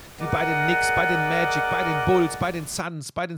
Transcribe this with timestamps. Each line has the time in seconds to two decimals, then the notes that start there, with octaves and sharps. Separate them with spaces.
0.20 G#4 A#4 D5 D#5 F#5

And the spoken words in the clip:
die bei den Knicks, bei den Magic, bei den Bulls, bei den Suns, bei den